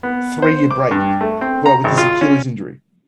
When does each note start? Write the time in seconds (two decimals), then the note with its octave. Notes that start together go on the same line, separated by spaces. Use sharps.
0.03 B3
0.42 C5
0.71 D6
0.91 G2
1.21 A3
1.41 C4
1.66 A#5
1.84 G#1
1.98 F4
2.21 C#4